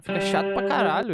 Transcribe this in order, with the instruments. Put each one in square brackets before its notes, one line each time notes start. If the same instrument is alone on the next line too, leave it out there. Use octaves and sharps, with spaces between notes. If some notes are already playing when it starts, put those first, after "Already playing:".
[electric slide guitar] G3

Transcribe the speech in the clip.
Fica chato pra caralho.